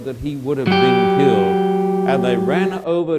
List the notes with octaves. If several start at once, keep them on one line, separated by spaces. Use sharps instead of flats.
F#3 G4